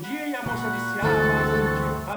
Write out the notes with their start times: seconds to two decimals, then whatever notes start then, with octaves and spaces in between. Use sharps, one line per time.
0.04 F#5 B5
0.46 A#2 F#4
1.02 D2 G2 E3 A3 C4 A4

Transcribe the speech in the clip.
dia e a moça disse: Ah, mas um dia a